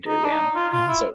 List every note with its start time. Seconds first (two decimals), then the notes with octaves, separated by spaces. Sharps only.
0.08 D#4
0.24 D4
0.32 D#4
0.56 F4
0.72 F4
0.88 E4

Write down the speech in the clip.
do in. Wow. So